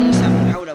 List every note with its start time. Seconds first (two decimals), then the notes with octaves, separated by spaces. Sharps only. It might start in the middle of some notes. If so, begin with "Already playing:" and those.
Already playing: A3 B3
0.12 A#2 F#3